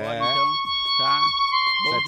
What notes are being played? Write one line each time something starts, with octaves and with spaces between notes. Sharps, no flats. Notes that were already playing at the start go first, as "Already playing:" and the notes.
C#6
C#6
C6